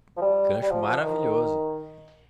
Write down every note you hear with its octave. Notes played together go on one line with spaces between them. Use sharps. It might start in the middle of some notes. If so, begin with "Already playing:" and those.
F3
G3
G3
F3
F3
D#3